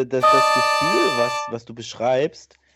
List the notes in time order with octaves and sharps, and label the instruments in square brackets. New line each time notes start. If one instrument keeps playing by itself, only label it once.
[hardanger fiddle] D5 A5 [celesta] D#5 D#6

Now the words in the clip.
das, das Gefühl, was, was du beschreibst,